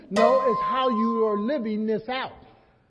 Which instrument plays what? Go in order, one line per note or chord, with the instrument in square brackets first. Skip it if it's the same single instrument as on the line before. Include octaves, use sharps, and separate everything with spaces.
[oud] B4 D#5 [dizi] C6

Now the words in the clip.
No, it's how you are living this out.